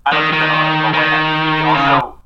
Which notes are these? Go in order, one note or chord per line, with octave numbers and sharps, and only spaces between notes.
D#3
D#3
D#3
C#3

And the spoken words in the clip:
I don't think that'll ever go away. I think maybe also